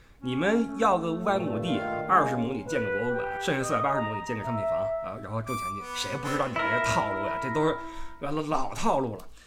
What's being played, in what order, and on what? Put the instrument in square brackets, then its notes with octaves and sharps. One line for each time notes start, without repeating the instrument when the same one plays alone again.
[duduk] C#4
A3
[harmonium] G2 A#2
D#3 F4 F5
G#3 A#3 C#4
[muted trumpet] B4
G4
D#5
A#5
E5
[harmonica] D6
B3
B3 C4 D4
[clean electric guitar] E4 A#4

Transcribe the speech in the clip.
你们要个五百亩地，二十亩你建个博物馆，剩下四百八十亩你建个商品房啊，然后挣钱去。谁不知道你们这个套路呀？这都是老老套路了。